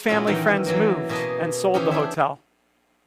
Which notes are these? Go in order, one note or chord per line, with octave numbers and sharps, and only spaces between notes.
A#2 F#3 C#4 E4 F4 F#5
D#3 E3 F#5 G5 A#5
E3 F#3 A#3
B2 A#3 G#4 B4 D#5 A5
C#3 E3 C#4 G4 G#4 C5
D4 G#4 C5 E5